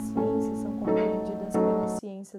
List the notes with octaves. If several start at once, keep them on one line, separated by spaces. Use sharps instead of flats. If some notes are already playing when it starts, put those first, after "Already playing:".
Already playing: A2 A3 C#4
A2 A3 C#4 A4
F#3 A3 D#4 A4
F#3 A3 D#4 A4